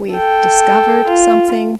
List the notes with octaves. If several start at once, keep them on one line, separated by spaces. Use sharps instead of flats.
A4 G5
F4